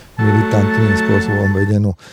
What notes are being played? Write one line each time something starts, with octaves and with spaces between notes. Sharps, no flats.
F#3 A3 A5